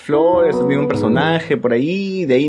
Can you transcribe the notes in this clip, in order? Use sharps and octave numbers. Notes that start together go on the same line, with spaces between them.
E4
F#3
B3
B3
G#2
E3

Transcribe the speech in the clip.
Flores, ha tenido un personaje por ahí, de ahí